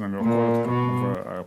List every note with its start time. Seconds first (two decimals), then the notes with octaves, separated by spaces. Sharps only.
0.22 A#2
0.69 B2